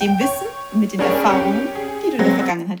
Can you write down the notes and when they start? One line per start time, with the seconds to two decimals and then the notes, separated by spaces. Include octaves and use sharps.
0.01 G5
0.21 C#5
0.99 G3 C#4 D4 G#4 A#4 C#5
1.28 C#4 G4 C#7
1.75 G#4
2.19 F#3 G#3 B3 C4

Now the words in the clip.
dem Wissen und mit den Erfahrungen, die du in der Vergangenheit